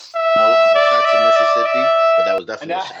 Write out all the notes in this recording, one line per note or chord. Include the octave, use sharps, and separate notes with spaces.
E5
D5
E5
D5
E5